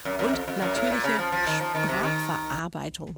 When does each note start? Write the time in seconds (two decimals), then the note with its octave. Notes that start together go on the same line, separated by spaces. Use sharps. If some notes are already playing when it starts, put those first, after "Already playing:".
0.05 F#2
0.19 F#2
0.33 F2
0.48 F2
0.62 F#2
0.76 A2
0.90 A#2
1.04 C#3
1.18 F3
1.32 F3
1.47 D#3
1.60 F3
1.75 D#3
1.89 C3
2.03 D#3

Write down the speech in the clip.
und natürliche Sprachverarbeitung.